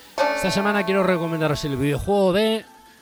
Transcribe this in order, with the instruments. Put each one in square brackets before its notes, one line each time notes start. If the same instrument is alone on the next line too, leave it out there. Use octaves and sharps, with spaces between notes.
[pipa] A3 C#4 D4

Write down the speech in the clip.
Esta semana quiero recomendaros el videojuego de